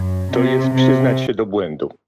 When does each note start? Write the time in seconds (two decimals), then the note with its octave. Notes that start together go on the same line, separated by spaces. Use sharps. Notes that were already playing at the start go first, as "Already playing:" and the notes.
Already playing: F#2
0.33 C3
0.75 C3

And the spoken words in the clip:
to jest przyznać się do błędu.